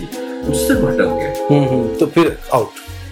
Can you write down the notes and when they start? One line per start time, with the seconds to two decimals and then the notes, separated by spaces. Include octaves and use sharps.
0.12 C4 E4 B4
0.43 B3 E4 A4 C5
0.75 B3 E4 A4 C5
1.07 E4 G#4 C5 G#5
1.38 E4 G#4 C5 G#5
1.70 A3 C4 E4 A4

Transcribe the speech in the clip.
उससे भटक गए। हम्म, हम्म, तो फिर आउट